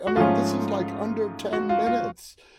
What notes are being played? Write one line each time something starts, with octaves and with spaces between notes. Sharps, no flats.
F#4
G#2 F3 A3 C#4 F4
F#4
F4
F4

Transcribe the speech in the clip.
I mean, this is like under ten minutes.